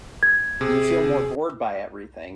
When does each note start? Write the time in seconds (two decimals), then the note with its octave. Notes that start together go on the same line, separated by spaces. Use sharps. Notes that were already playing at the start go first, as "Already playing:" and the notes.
0.23 G#6
0.61 C3 G#4